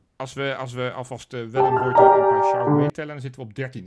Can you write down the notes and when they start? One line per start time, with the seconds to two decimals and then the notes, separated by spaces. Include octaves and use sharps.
1.56 G4 A5
1.77 F6
1.95 G4 D5 G#5 A#5
2.67 D3